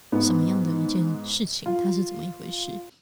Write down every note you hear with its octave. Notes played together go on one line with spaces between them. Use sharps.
G#2 B3
F4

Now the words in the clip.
什么样的一件事情？它是怎么一回事？